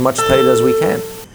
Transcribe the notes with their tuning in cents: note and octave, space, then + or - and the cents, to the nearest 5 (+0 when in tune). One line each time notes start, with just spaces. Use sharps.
A4 +20